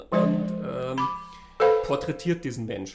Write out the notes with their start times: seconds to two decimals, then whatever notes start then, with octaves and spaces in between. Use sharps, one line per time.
0.12 F3 G#3 C5 D5
0.98 B5 D6
1.60 A4 B4 C5 F5 B5